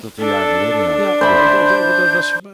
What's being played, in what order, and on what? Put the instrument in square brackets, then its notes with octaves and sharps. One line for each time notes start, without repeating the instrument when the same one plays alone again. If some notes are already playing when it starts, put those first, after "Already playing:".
[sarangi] D4 [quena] A4
[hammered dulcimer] C5 B5 [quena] E5
[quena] G6